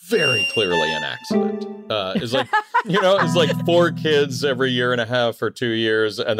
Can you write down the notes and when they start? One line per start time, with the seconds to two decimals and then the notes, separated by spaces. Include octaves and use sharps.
0.15 F7
0.71 A5
1.31 G#3 A3 G4
3.17 B2 E3 F#3 B3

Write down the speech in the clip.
very clearly an accident. Uh, it's like you know, it's like four kids every year and a half for two years, and